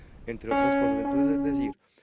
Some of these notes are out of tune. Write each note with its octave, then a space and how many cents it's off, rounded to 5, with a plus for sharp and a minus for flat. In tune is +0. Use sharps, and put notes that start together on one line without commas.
C#4 +5
C#4 +20